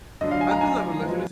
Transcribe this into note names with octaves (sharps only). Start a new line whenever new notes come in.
D3 F#3 D4 D#5
F5
G#5
A#5
G#5
F3 G#3 B3